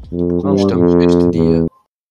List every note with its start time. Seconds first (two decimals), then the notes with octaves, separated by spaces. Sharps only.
0.12 F2
0.43 G2
0.73 F2
1.33 E2